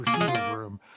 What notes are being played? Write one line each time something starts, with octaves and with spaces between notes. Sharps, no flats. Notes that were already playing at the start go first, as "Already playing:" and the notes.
A#3
G#4
G#3
F4
A#3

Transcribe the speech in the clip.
receivers room,